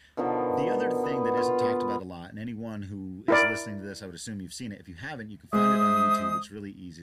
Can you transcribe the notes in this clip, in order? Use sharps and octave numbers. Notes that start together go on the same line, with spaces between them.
B2 D3 D#3 F3
B3
F4
B3
E4 A#4 D5
G#3 C5 E5 D#6